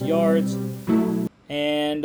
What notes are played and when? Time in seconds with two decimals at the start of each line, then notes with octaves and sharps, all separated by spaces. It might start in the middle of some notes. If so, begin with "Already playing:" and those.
Already playing: B2 G3 C4
0.87 B2 F#3 A3 E4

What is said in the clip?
yards. And